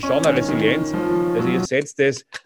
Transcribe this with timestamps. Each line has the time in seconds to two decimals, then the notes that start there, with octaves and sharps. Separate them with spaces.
0.03 C#4
0.25 D#3
0.49 D#3
0.94 F3
1.39 F#3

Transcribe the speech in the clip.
schon eine Resilienz. Also ihr setzt es,